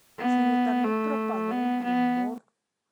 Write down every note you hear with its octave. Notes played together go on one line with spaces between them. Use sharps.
B3
A3
B3
B3